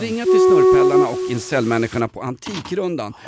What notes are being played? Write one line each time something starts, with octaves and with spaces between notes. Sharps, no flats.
F#4
F#4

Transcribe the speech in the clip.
ringa till snurrpellarna och incellmänniskorna på Antikrundan.